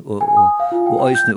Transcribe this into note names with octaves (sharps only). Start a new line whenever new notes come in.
G#5
D#6
F5
F4
G5
G5
G6